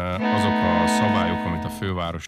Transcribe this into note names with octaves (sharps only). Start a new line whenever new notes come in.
A3 B3 D#4